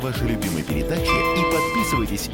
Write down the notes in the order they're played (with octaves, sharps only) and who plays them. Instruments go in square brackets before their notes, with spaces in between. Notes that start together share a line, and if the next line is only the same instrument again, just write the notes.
[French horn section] A3 C4 D#4
E3 A3 B4
[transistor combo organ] C6 [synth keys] D6 E7